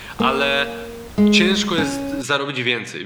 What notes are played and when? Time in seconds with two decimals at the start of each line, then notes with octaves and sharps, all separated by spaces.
0.20 A#3
1.18 G#3
1.78 C#4